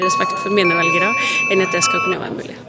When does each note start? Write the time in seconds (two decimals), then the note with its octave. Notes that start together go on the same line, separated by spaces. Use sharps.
0.02 C#6
0.65 D7
0.82 E7
1.35 E7
1.83 E6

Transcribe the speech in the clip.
respekt for mine velgere, enn at det skal kunne være mulig.